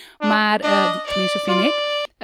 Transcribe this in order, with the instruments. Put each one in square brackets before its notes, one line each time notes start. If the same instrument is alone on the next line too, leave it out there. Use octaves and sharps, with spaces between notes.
[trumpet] D4
[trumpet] D4 [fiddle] D#5
[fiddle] D5
[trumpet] F4 [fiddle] D5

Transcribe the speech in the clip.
Maar, tenminste vind ik.